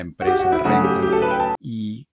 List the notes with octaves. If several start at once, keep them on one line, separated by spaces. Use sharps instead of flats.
F#4
G4
F#4
E4
C#3 F#3 A3 F#4
G4
G4
A4
B4
G5
A5